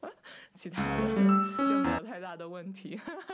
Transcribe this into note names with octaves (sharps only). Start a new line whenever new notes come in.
C#2
A3
G3
E6
C#4
E2